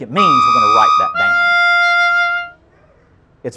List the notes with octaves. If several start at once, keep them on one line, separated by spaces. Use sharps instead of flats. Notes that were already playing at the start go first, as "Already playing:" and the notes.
D6 D#6
F5 F6